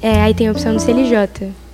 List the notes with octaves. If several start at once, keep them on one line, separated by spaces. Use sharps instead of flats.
F2
D4
E4
E4
D4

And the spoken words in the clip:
É, aí tem a opção do CLJ.